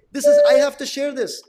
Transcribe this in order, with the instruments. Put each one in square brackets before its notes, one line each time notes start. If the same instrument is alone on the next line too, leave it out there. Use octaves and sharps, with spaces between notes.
[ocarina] D5